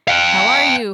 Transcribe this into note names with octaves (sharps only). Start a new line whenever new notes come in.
F5 G5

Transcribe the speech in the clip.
how are you?